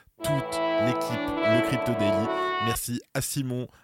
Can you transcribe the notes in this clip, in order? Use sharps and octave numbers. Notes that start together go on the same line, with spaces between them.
A2 E3 B3 E4
E4
D4
F#2 D3 A3 E4
E4
F#4